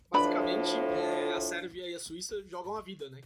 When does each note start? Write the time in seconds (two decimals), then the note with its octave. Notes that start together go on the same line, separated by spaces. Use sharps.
0.14 D2 A2 F3 D4 B4 B5